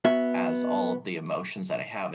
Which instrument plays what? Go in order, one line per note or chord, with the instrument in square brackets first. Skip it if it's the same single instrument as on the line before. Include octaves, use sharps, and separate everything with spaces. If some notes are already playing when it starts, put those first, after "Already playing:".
[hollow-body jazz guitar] B3 F#4 E5